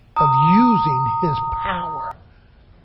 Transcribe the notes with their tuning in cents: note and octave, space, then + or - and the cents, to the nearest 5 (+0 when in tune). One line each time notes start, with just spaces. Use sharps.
A#5 -25 D#6 +0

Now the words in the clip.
of using his power